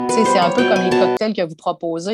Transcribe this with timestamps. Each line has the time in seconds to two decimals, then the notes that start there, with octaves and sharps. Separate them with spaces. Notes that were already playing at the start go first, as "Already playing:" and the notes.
Already playing: B2 B3
0.09 B4
0.25 G3 C5
0.42 C#5
0.58 B2 G5
0.76 G#5
0.91 B2 A5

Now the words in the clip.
c'est un peu comme les cocktails que vous proposez.